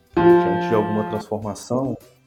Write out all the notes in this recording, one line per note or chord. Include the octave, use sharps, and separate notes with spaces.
F3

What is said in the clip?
Diante de alguma transformação.